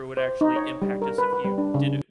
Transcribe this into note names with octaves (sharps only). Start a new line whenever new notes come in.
C5
D#4
C#5
G3
A#4
B4
B4
G3
D4
C#3